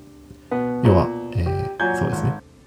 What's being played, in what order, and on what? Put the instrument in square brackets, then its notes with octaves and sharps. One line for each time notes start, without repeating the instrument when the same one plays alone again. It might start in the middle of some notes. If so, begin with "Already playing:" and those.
[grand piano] B2 [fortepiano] B3
[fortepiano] A#2
[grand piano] G4
[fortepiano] A#2 F#3 [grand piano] G#5 G6 G#6
[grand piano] G#1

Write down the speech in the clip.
要は、えーそうですね。